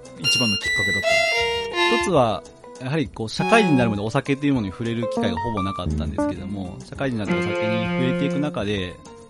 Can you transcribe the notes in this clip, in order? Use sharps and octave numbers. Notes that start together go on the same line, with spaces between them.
F6
B6
E5 F5
A#4
F4 A5
F#3 G#5
C5
A#3
A#5
D6
D#2
D4
F3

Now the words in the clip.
一番のきっかけだったんですか？一つは、やはりこう社会人になるまでお酒というものに触れる機会がほぼなかったんですけども、社会人になってお酒に触れていく中で、